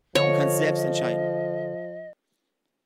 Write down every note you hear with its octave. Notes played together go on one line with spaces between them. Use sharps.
D3 F3 C#5 D#5